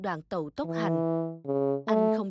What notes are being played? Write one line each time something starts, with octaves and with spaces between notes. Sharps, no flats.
E3
C#3
A3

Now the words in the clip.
đoàn tàu tốc hành. Anh không